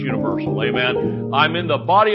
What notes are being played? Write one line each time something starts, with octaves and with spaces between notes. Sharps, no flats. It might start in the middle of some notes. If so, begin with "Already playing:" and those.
Already playing: D3 G#3
C4
D4
F4
D#4
D3 G#3 G4
G#4
G4
G#4
A#4
A#2 G3 A#3 G#4
A#2 G3 A#3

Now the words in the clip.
universal. Amen. I'm in the body